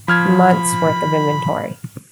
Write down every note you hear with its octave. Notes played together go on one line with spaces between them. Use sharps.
F3 B5 F6 G#6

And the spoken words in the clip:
months worth of inventory.